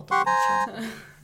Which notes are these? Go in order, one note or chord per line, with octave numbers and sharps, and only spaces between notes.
G4 F#5 C6 C#6
C5 G#5 A#5